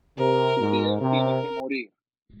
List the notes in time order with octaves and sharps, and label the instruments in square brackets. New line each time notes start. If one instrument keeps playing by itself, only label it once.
[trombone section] C3 [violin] A#4
[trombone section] G#2
[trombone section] C3 [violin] A#4